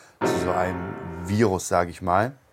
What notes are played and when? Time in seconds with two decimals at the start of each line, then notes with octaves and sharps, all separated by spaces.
0.21 A1 C3 F3 F#3 A3 D#4